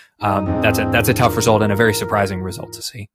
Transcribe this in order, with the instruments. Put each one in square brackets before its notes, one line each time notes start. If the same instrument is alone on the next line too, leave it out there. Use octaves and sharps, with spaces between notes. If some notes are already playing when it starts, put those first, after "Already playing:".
[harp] G#2 D#6 [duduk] D#4
[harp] E2 G#2 D4 [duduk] C4
[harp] F4 [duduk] A#4